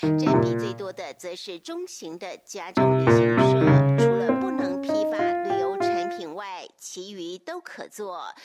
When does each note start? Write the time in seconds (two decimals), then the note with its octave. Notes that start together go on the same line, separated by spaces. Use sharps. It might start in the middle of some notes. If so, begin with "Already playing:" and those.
0.03 D#3
0.27 C3
0.34 A#2
2.77 C3
3.07 A#2
3.37 C3
3.61 D#3
3.67 C#3
3.98 A#3
4.29 C4
4.59 C#4
4.89 D#4
5.19 F4
5.50 G4
5.80 F4